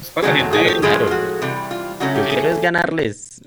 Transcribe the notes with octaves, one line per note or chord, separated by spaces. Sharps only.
C3 D#3 F#3 A3 G#4
G#4
G4
A2 F3 G#3 C#4 F4 G#4
F4
F#4
C3 E3 G3
F4
C#3 F#3 A3 C#4 E4 F#4
G4
G#4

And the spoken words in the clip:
Es para la gente. Claro, claro. Yo quiero es ganarles.